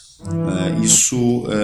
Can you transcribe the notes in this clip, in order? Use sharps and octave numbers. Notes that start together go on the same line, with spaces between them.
G2 E3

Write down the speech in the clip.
É, isso